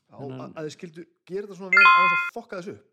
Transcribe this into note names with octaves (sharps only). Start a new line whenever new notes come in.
C6 F6 C7 D#7